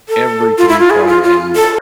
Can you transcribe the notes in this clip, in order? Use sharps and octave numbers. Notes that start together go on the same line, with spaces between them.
A4
F4
E4
F4
G#4
F4
F4
A4